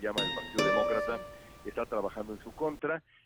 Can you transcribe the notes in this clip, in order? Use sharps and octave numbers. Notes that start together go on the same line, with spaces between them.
A#5
D5